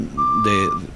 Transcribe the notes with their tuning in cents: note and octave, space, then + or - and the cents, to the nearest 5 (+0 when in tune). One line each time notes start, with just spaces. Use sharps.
D6 +10